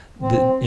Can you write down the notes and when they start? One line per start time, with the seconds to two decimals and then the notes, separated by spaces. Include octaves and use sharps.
0.22 C4